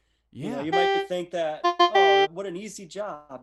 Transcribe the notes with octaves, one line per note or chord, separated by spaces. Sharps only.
G4
F4
F4
G4